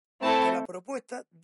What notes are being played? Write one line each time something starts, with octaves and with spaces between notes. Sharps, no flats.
A3 C4 E4 A4 A5